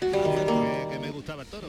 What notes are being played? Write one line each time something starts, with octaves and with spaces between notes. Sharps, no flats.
F#4
G3
D#3
G3
A#3